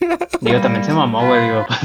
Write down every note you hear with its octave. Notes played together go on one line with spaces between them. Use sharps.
G3 A#3
F4 B4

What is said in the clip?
Digo, también se mamó, güey, digo,